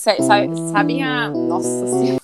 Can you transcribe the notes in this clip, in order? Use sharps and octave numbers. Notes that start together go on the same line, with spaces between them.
C3 E4
E3
E3 D4
D3
B2 E4
B2
C3 F#4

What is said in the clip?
sa- sa- sabem a. Nossa senhora.